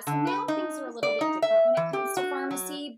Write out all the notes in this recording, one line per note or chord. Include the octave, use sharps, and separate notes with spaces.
D3
B4
D#4
D5
D#4
E5
E3
G4
F#4
F#3